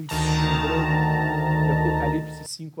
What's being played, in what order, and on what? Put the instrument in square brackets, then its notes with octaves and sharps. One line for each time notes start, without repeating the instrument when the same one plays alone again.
[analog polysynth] D2 D#3 A5 A#5